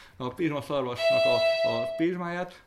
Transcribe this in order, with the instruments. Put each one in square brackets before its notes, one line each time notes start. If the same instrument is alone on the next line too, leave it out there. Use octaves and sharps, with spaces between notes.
[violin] E5